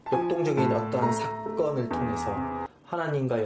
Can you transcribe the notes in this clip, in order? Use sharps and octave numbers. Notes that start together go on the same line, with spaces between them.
A5
F3 G#5
A2 A5
A3 A#5
A3
E2
C3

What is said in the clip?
역동적인 어떠한 사건을 통해서 하나님과의